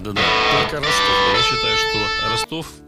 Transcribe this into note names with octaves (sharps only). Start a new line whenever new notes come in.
A2 B3
B4 D5
A4